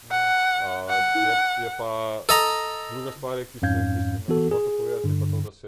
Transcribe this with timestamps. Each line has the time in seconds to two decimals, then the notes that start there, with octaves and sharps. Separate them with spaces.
0.11 F#5
0.89 F#5
2.29 A4 D#5 A#5
3.62 F2 G#2 C#4 F5 G6 G#6
4.28 E3 B3 F#4 A4
4.51 G#4
5.04 G2 D3